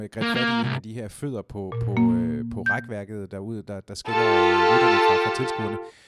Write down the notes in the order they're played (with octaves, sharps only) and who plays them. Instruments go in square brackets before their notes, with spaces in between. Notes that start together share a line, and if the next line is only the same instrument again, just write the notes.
[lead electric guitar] A#3
A#3
C2
[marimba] A#2
A#3
G6
[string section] F4 G4 A4